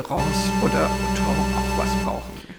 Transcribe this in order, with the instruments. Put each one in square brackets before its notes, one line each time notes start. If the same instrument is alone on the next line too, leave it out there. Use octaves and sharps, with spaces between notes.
[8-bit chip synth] B1 G3 A5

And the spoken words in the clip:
Reims oder Autun auch was brauchen?